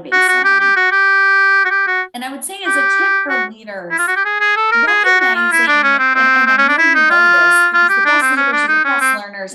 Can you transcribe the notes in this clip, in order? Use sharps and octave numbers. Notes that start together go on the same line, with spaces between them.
F#4
F#4
G4
G4
F#4
G4
F#4
G4
F#4
G4
F#4
E4
F4
F#4
G4
G#4
G#4
A4
A#4
G#4
F#4
F#4
F4
E4
D4
C#4
C4
C4
C4
C#4
D4
E4
D#4
F4
F4
G4
D4
C4
C#4
D4
D#4
C#4
C4